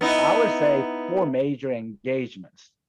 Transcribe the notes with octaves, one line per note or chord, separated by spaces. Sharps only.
B3 D#4 E4